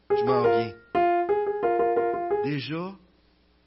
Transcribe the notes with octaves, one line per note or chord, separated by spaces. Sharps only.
G#4
G#4
F4 A#4
F4
G#4
G#4
F4 A#4
F4 A#4
F4 A#4
F4
G#4